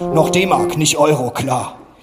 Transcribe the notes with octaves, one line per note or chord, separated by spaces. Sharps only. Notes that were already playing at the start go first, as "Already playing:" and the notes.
Already playing: F3
G4
F4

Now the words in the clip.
Noch D-Mark, nicht Euro, klar.